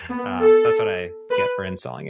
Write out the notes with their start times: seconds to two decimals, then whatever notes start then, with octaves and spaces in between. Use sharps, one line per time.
0.10 B3
0.41 A4
1.31 B4